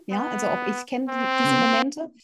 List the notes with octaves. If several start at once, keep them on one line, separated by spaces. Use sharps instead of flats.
B3
C4